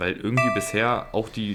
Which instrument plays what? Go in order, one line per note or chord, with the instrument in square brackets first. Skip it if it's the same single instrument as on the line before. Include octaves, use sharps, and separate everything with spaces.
[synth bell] E5 D6 B6 D7 E7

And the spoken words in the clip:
weil irgendwie bisher auch die,